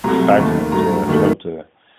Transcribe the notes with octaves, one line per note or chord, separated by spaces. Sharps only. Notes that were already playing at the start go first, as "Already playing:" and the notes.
C2 C3 F#3 A3 A#5
D#2 D#3 A3
G2 F#3 A3 A#5
D#2 D#3 A3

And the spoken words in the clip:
buiten, het, uh, grote,